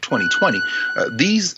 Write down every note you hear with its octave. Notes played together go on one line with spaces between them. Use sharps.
F#6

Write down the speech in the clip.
2020. Uh, these